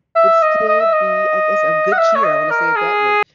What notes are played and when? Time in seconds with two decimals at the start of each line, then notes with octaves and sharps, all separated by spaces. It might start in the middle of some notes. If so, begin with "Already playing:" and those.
0.16 E5
0.42 D#5
0.68 D#5
0.80 E5
0.93 D#5
1.92 F#5
1.98 E5
2.15 C#5
2.24 D#5
2.51 A#4
2.76 G#4